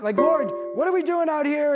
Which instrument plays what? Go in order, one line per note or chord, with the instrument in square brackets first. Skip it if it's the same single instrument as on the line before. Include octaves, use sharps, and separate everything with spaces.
[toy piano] F4 G4 D5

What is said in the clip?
Like, Lord, what are we doing out here?